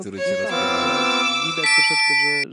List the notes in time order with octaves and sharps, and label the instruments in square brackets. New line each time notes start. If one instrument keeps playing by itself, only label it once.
[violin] C#5
[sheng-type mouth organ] B3 C4 F4 [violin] D6 E6
[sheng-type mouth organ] A5 [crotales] B6 D7